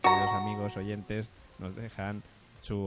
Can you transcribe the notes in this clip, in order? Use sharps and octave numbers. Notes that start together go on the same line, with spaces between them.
F#4 A#5